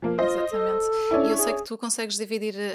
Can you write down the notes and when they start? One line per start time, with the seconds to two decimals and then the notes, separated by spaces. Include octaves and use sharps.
0.02 F3 A#3
0.18 F4 C5 D#5
0.51 A4
1.11 C#4 D4 E4
1.38 G#4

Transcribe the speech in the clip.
Exatamente. E eu sei que tu consegues dividir